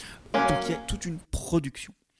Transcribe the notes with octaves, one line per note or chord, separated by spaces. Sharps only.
F#3 A#3 C#4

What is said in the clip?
Euh, donc il y a toute une production.